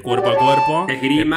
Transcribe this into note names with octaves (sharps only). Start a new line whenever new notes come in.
F#4
G4
D5
C#5
A5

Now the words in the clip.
cuerpo a cuerpo, Esgrima.